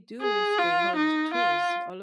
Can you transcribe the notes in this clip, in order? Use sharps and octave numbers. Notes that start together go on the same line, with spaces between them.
G#4
F4
D#4
F4